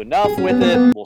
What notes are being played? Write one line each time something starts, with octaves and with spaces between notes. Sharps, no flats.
G#4
C#4
B3
A#3
B3